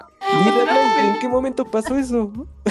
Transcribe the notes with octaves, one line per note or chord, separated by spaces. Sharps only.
G4
A4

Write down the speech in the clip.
Mírala, ¿y en qué momento pasó eso?